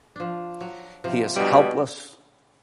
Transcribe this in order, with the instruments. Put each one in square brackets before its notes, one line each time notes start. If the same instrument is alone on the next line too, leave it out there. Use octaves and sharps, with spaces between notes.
[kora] F3 D4
F#3
C3 F3
[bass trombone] B2 [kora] D3 G#3 [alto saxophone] G3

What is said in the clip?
He is helpless